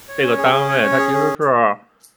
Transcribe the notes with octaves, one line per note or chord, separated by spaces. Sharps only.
C#5
C#4
G#4
C#4
C#5
C#4
G#4
C#4